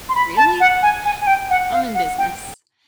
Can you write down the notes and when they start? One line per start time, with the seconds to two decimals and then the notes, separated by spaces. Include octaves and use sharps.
0.09 C6
0.15 B5
0.37 A5
0.60 F#5
0.83 G#5
1.05 G#5
1.21 G#5
1.27 G5
1.50 F#5
1.72 F5
1.95 F#5
2.18 G5